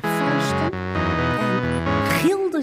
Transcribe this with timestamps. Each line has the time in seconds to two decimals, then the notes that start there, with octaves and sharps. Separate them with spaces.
0.04 E3 G#3
0.27 C#3
0.49 F#2
0.72 F#2
0.95 E2 D#4
1.18 B2
1.41 B2
1.63 E2
1.86 G#2 C#4
2.08 E3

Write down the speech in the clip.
vuisten. En gilde